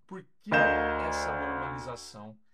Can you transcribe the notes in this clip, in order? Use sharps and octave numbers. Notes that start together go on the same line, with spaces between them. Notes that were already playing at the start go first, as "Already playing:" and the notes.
D2 A#4 D#5 F5 G6 E7